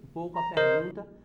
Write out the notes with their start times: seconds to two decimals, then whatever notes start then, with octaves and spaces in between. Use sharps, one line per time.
0.36 A#5
0.57 A#4 C5 D#5